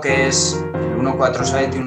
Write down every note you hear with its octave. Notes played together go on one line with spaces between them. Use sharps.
F2 D#3 F#3 G#4
C5
A#4
F2 D#3 F#3 C5
C5
C5
D#5
F#1 F2 C3 F5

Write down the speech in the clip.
que es el 1.4 tiene